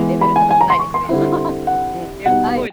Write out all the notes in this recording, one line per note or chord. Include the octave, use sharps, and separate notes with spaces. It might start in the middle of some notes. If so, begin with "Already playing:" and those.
Already playing: E3 G#3 B3
B5
G#5
G#5
A#5
C6
C#6
C6
D3 G3 C4 E4
F#5
B2 G3 B3 D#4 F#5